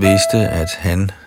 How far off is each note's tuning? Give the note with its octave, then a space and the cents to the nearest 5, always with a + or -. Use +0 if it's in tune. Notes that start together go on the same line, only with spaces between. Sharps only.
E5 +5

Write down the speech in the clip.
vidste, at han,